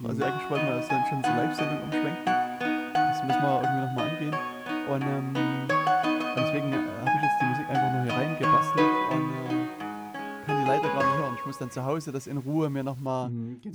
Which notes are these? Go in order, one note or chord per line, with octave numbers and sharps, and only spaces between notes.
F#2 F#4
D#3 B3 D#4 D#5
F#2 G#5
D#3 B3 D#4 F#5
B2 D#5
B3 D#4
B2 F#5
B3 D#4
D#3 F#5
B3 D#4 F#5
D#3 F#5
B3 D#4 D#5
B2 C#5
B3 D#4
B2
B3 D#4
D#3 C#5
F#5
B3 D#4 D#5
D#5
D#3 D#5
B3 D#4
G#2 G#5
G#5
D#3 B3 G#5
G#2 F#5
D#3 B3 D#5
D#3 C#5
F#3 D#4 B4
D#3
F#3 D#4
G#2
G#3 C#4
G#2 G#4
G#4
G#3 C#4 B4
C#5